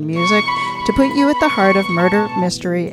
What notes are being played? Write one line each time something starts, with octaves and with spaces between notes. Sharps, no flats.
C#6
B5
B5
C#6
C#6
A5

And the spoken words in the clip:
music to put you at the heart of murder, mystery,